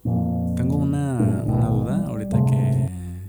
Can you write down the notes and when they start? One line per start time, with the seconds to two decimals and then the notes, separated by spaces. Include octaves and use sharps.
0.05 F2 A#2
1.19 A#2 A3 D4
1.47 A#1 D#2 B2
1.89 G3
2.31 D2 G#2 C3 A3